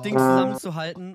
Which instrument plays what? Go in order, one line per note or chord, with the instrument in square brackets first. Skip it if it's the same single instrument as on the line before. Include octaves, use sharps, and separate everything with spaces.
[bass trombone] C3